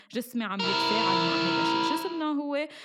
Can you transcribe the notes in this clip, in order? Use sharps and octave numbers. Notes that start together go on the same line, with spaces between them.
E4 A#4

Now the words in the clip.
جسمي عم يتفاعل مع هيدا الشيء. جسمنا هو